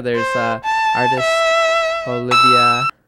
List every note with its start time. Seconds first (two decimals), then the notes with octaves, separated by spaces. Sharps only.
0.16 C5
0.64 A5
1.20 E5
2.31 E6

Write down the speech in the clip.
there's uh artist olivia